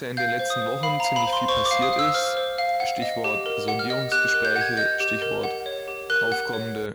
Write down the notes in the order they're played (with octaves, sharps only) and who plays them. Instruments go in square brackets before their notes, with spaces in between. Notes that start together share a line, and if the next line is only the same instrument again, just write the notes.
[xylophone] F5 G6
C5
D#6
C5
F5 B5
F5 A#5
B5
C5
C6
C5 C#6
D6
F5
D#6
F5
E6
C5 F6
C5
F5
F#5
D#5
G4
A#4
F#5
F6
D#5
G4 F#6
F#6
A#4
G6
F#5
G#6
D#5 G6
G4
A#4
F#5
C#5
G4
A#4 F#6
F#5
C#5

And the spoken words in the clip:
ja in den letzten Wochen ziemlich viel passiert ist. Stichwort Sondierungsgespräche, Stichwort aufkommende